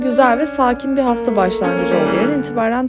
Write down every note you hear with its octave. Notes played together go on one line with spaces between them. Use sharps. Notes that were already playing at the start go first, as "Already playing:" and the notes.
Already playing: D4
D4
C#4
A#3
A3
A3
C#4
A#3
G3
E3
D3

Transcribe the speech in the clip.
güzel ve sakin bir hafta başlangıcı oldu. Yarın itibaren